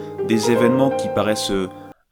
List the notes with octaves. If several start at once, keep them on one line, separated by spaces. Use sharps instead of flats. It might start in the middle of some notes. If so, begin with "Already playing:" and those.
Already playing: G2 D#3 G#3 G#4
G4
G#4
A#4
G2 D#3 A#3 C5
G5